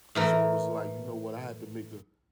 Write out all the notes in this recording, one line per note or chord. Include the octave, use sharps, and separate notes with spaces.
A2 E3 A#4